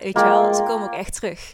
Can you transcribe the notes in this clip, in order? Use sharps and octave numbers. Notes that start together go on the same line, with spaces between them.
G#3 A#3 F4 G5